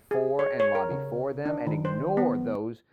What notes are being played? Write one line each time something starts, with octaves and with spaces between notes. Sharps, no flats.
G#4
C#5
C#5
A#4
C#3
D4
D#3
C5
B3